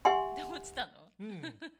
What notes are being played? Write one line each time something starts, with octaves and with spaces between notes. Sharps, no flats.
G4 E5 F#5 G#5 C6